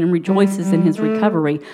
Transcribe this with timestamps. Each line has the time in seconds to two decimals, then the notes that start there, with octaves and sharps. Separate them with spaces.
0.27 G3
0.63 G3
0.98 A3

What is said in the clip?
and rejoices in his recovery.